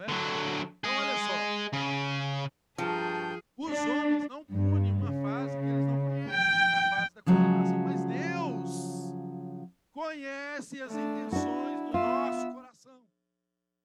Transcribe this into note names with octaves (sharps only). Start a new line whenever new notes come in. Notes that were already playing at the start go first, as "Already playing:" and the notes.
D3 F#3
G#4 D#5
C#3
G2 F3 G#4 G5 A5 A#5 C#6 G6
D4
G2
C#3
G5
C#3 F3 F#3 G#3
A3 D4
D4 E4 F#4
B3 F4 E5